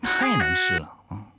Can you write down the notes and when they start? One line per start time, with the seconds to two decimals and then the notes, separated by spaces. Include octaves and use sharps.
0.05 F#4
0.23 G#4
0.40 F#4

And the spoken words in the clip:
太难吃了啊！